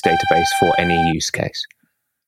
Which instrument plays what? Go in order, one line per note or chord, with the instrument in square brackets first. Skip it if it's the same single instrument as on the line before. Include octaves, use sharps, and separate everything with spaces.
[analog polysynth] G5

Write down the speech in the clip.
database for any use case?